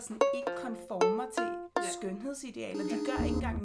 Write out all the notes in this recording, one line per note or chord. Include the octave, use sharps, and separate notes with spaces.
C#5
F3
A4
F4
F4
D4 D#4 G#4
F1 D#2 A#3